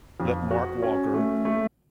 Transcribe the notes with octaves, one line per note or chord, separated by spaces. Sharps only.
F2
F#4
C#4
A3
A3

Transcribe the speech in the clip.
that Mark Walker